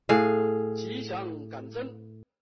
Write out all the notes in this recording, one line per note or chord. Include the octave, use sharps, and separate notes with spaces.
A2 G#4 F5